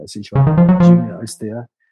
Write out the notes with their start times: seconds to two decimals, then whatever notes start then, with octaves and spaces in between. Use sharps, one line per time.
0.35 C#3
0.47 D#3
0.58 F3
0.69 F#3
0.80 F3